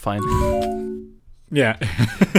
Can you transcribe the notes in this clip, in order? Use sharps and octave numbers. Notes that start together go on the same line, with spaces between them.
A3 C#4 F#4 C#6
B5
D5
F5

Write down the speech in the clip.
fine. Ja.